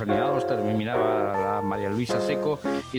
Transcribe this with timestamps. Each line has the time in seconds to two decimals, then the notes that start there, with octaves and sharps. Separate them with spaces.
0.09 E4 F#4 G#4 C5 C#5 F5
0.93 D#4 F#4 G4 A#4 C5 E5
1.34 A#4 A5
2.09 G3 F4 G#4 C5 D#5
2.64 G#3 C#4 F4 G#4